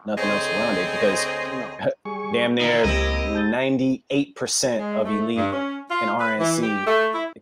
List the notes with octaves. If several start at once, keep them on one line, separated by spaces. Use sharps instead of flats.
D2 C4 G#4 C5 C#5 D#5
G3 G#4 C#6
D#3 A#3 D#4 E4
C#2 C4 E4 G4 D#5 A#6
A5 G6 A6
G#3
A3
G2
C#4
F4
B4
E3
G4
A3
E4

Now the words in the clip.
nothing else around it because no damn near 98% of elite and RNC, it